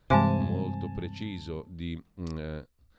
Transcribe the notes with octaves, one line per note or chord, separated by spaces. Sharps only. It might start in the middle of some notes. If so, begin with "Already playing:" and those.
G2 C3 E3 G#3 G#5 A5 D6